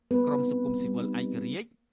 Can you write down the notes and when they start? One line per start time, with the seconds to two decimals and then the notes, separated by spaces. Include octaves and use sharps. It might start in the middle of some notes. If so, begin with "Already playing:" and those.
0.11 G3 B3 B4
0.28 D#4
0.45 C4
0.63 G3
0.81 G3
0.97 D#4
1.14 C4
1.32 G3